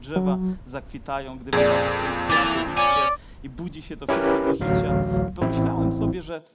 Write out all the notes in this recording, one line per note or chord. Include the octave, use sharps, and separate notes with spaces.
F#3
F2 A#2 G#4 D5
E3 D6 A6
C#5 D5 G#5
C#4 E4 G4 A#4 B4
A1 D2 F#3 F5
A1 C4 E4